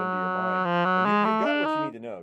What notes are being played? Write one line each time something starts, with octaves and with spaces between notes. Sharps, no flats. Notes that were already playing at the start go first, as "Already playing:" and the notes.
Already playing: F#3
F3
F#3
G#3
A3
D4
D#4